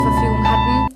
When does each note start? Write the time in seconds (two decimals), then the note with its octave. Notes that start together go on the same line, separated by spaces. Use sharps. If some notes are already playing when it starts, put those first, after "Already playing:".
Already playing: C#2 B2 A3 C#4 A5 B5
0.17 A5
0.45 A5